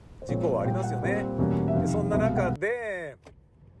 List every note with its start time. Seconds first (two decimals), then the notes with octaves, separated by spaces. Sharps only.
0.22 C5
0.29 A#2 F3 G#3 C4 C#5
0.65 A#2 G3 A#3 G5
0.84 F#5
1.03 A#2 G3 C4
1.38 E2 B2 G3 A#3 C#4
1.68 E5
1.75 F2 C3 D#3 F5
2.12 C2 B2 G#3 B3 E5
2.24 F5
2.37 F#5